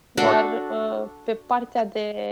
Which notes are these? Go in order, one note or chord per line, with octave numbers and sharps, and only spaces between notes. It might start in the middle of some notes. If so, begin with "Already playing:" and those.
D4 F#4 A4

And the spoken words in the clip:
Iar uh, pe partea de